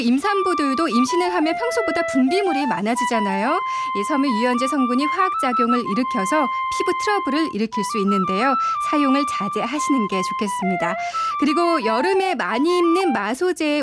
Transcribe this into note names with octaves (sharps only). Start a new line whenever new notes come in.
D6
D6
B5
A5
F5
E5
F5
G5
A5
B5
B5
A5
C6
C6
B5
D6
D6
C6
D6
E6
E6
E6
D6
C6
D6
C6
B5
D6
E6
D6
E6
D6
C6
C6
B5
F5
E5
F5
E6
D6
D6
C6
B5
A5
G5
B5
C6
D6
G5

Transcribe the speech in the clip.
임산부들도 임신을 하면 평소보다 분비물이 많아지잖아요. 이 섬유 유연제 성분이 화학 작용을 일으켜서 피부 트러블을 일으킬 수 있는데요. 사용을 자제하시는 게 좋겠습니다. 그리고 여름에 많이 입는 마소재의